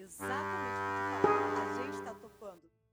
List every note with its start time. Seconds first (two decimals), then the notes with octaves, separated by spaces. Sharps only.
0.22 G2
1.24 G#4